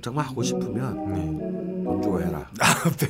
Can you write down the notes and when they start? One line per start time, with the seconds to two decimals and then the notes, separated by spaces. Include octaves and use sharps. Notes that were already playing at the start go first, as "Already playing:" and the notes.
0.17 C3
0.40 F#3 B3
0.64 G3
0.89 D#4 G4
1.12 D#3
1.36 F#3 A3 E4
1.60 F#3
1.85 B3 D#4 F#4
2.08 F#3